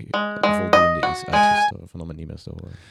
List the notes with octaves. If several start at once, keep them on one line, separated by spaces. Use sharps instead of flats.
G#3
G#3
D#5
F#4
G#3 G#5